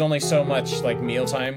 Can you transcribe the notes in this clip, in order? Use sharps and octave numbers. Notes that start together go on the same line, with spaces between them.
E2 C3 E3 F#4 G#4
G4 A4
G#4 A#4
G4 A4
G#4 A#4
B2 G#3 A4 B4